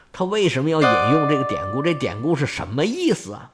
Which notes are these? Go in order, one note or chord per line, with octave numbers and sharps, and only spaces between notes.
C5 D5 D#5 F#5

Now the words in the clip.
他为什么要引用这个典故？这典故是什么意思啊？